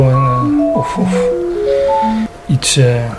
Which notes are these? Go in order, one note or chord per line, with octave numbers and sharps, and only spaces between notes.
C#6
D4
E5
B5
F#3
B4
F4
G#4
C#5
A5
A3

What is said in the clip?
Uh, of, of iets, eh,